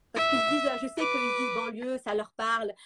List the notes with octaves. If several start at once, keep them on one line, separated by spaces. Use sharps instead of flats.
E5
B4 D6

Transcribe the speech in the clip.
Parce qu'ils se disent, je sais qu'ils se disent banlieue, ça leur parle.